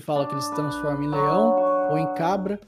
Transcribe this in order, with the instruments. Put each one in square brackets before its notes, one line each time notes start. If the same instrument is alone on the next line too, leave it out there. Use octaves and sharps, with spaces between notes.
[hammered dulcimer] D4
B4
F#3
F#4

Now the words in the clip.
falam que ele se transforma em leão, ou em cabra,